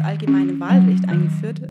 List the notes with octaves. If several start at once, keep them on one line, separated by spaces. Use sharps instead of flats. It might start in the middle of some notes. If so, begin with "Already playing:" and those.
Already playing: D#3
C#4
F#3
D#3